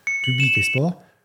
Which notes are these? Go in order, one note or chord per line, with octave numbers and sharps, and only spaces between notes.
C#7
F#7
E7
C#7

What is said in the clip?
public et sport,